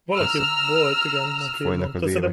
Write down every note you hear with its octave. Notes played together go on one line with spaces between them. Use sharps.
A#5 E6 F6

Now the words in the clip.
Valaki össze, volt, igen. Folynak az évek.